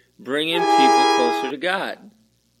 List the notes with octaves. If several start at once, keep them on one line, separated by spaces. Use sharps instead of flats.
E4 G4 G#4 A#4 G#5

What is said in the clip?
bringing people closer to God,